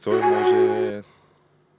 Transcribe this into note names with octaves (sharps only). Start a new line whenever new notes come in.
F#4
G#5
F#4